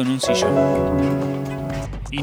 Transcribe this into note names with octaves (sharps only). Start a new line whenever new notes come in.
C#5
F#3 B4 E5
G#4 C#5
C#3
B4 E5
F#3
C#3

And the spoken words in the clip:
en un sillón. Y